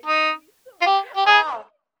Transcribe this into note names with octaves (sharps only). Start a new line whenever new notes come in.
D#4
F4
G4
G4
G#4